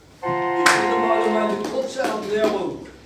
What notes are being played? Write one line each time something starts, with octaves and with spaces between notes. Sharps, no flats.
F4 C5 F#5 A5 A#5 C6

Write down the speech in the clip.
Ich bitte mal um eine kurze Erklärung.